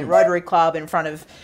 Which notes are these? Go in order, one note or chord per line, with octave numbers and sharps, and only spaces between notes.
E5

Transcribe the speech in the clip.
at Rotary Club in front of